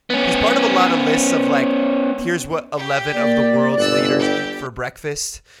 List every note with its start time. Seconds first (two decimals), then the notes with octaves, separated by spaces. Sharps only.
0.10 B3 C#4
2.77 G4
3.14 A#3 D5
3.77 G1 E6 F#6
4.19 G4